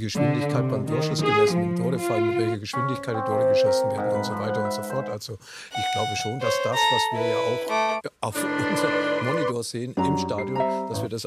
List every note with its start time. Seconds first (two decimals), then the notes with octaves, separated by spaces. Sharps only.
0.15 D3
0.53 C3
0.87 D#3
1.21 G#4
1.52 F3
1.99 F4
2.73 C#4
3.14 C4
3.31 C3
3.66 A#4
3.98 G#2
4.14 B4
4.32 F3
4.43 F#5
4.65 E5
4.90 C5
5.72 F#5
6.41 C5 C#5
6.73 A4 A#5
7.13 E4 B4
7.69 A3 D6
8.34 A2 D#3 D4 B4 D5 C6
9.97 F#2 F#3 G3 D4 A#5
10.37 G3 C7
10.55 G3 C4 E5 A#5
10.93 A1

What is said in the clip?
Geschwindigkeit beim Torschuss gemessen, wenn Tore fallen, mit welcher Geschwindigkeit die Tore geschossen werden und so weiter und so fort. Also ich glaube schon, dass das, was wir ja auch auf unser Monitor sehen im Stadion, dass wir das